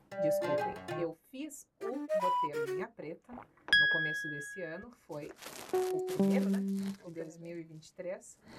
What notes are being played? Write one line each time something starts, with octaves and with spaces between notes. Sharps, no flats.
G3
F3 D4 F4
F#2 G4 G#4
F#2
D#3 F4
G4
D4
D#5
B5
A#4
F#4
G#6
F#4
G3